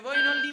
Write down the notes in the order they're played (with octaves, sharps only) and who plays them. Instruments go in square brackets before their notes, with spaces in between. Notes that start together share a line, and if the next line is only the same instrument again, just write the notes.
[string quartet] G6